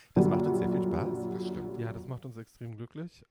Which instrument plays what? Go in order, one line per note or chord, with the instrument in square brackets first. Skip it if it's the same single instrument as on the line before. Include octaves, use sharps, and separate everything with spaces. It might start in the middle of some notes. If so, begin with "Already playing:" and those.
[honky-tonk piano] F#2 A#2 D3 G3